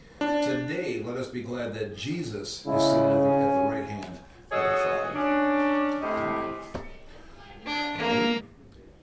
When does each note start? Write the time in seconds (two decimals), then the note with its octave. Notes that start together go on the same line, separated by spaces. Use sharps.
0.21 D4
2.66 C#3 G#3 E4
3.23 C#4 G#5
4.52 F#4 G#4 A4 C#5 D#5
5.14 C#4 D4
6.01 A2 C3 G4 D#5
7.66 D4
7.97 A#3